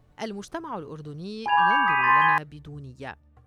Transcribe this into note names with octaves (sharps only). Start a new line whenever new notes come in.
G#5 B5 G#6 F7
C#6 D6 G6
C#7 F7
D#6 B6 D#7
G#5 C6 A6 B6
G#5 G#6 D#7 G7